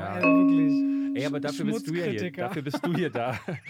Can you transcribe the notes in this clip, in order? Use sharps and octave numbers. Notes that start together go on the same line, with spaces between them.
C#4 D#5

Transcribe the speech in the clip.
Ja. Also wirklich. Ey, aber dafür bist du ja hier. Dafür bist du hier da.